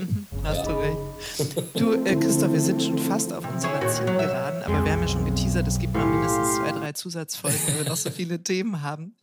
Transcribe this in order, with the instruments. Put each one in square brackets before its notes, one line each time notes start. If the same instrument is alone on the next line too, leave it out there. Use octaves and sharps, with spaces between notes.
[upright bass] G1 F#2 [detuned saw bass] C#3
[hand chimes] D#5
[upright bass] F#1 F2 [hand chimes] D#4 G#4 B5
[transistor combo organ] F3 A3 C4
[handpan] D3 E4
[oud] C3
E4 G#4 C#5
A#2 D#3 F#4
F#3
E5
[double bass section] B1 [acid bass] F2 [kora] G#3 C4
[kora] A2 C#4 C#5 [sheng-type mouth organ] G4 F5 C6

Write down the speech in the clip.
Mhm, hast ja. du recht. Du, äh, Christoph, wir sind schon fast auf unserer Zielgeraden, aber wir haben ja schon geteasert, es gibt mal mindestens zwei, drei Zusatzfolgen, weil wir noch so viele Themen haben,